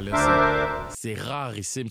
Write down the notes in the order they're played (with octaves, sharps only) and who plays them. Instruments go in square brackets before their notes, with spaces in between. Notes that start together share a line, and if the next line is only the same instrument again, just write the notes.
[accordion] D2 D4 A#4 C5 E5 D6